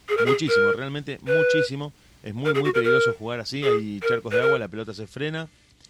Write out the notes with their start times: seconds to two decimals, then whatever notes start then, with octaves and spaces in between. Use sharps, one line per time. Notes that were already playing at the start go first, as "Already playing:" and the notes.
0.09 G#4
0.17 A#4
0.26 G#4
0.48 A#4
1.27 B4
2.45 A#4
2.55 G#4
2.65 F#4
2.74 A#4
2.85 A#4
3.63 G#4
4.03 A#4
4.32 B4
4.42 A#4